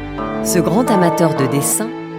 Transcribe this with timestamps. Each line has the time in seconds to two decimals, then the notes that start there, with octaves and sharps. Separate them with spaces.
0.18 A2
0.87 D#3 D4
1.36 A#2 C#6